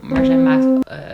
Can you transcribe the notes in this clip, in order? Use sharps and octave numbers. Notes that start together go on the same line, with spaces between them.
C4